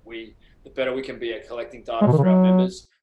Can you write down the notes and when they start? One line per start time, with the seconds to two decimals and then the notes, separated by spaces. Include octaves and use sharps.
2.02 G#3
2.07 B2
2.12 D#3
2.18 C#3
2.23 F#3